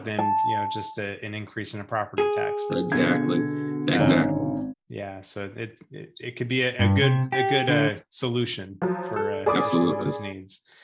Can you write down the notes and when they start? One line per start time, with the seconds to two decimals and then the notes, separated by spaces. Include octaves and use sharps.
0.19 A5
2.18 G#4
2.92 B2 D3 G#6
3.99 G#1 C#4 D#4
6.79 G2
7.02 C3
7.32 G4
7.68 D3
8.82 F3 F#3
9.16 A4
9.46 G#4 D5 B5 D6 D#6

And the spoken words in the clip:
than you know just a, an increase in a property tax. For exactly. Example. Exactly. Um, yeah. So it, it, it could be a, a good a good uh, solution for, uh, absolutely for those needs,